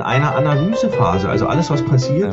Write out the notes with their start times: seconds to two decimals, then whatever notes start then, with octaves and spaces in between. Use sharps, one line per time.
0.12 E5
0.32 C5
0.52 D5
0.72 C5
0.92 B4
1.12 G4
1.33 E4
1.53 D4
1.73 E4
2.02 C4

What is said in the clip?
einer Analysephase. Also alles, was passiert,